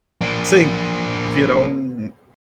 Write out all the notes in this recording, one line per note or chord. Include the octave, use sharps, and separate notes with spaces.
A#3 D4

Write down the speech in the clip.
Sim. Vira um